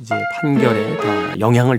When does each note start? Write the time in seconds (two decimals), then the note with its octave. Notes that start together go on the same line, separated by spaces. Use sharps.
0.11 F5
0.56 A3 A4 A#4 C#5
0.99 D#4 G#4 D#6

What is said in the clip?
이제 판결에 다 영향을